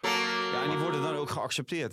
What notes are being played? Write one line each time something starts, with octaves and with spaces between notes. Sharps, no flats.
F#3 A#3 A4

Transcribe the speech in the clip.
Ja. En die worden dan ook geaccepteerd.